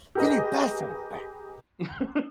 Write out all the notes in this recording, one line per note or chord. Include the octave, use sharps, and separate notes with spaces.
G4 G#4 A#4 B4 D#5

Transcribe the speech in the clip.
qué le pasa?